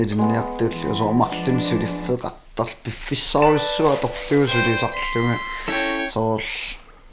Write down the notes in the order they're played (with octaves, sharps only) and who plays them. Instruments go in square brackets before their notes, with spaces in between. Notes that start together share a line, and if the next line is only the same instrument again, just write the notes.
[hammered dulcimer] G#3 B3
[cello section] E3
F3 D4
[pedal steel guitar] B4 D5 A5
[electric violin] C5 G5
C6 B6
[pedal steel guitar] C#4 E4 A4 [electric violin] C#5 G5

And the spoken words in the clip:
илинниартуулли асоомарлун сулиффеқартар пиффиссааруссуа торлугу сулисарлунга соорл